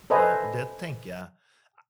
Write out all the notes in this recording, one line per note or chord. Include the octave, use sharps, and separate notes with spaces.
A4 B4 C5 D#5 E5 G#5